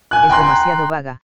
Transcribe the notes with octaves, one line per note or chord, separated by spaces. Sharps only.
G#5 F#6
G5 A#5 C6 F#6